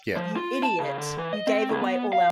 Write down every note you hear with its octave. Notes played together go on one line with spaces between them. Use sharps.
F3
F4
A5
C#3
D3
E3
D#5
C4
C#2
B3
F5